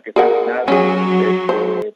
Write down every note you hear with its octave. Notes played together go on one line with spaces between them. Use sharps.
G#4 A#4 F#5
F#3 C#4 G#4
C5